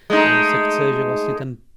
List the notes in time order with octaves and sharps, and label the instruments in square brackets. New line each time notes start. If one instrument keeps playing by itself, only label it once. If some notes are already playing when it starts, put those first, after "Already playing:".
[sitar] G#3 A3 D#4